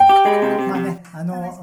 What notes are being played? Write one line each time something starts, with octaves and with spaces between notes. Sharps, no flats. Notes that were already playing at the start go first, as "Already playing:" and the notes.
Already playing: G5
G4
G#3
C3
C3
C3